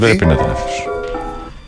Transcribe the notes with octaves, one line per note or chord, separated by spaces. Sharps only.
G4 C#5 D#5 A5 B5 D6
E4 C5 F5 B5
G#4 B4
E4 G#5 E6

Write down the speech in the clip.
Δεν πρέπει να ήταν αυτό.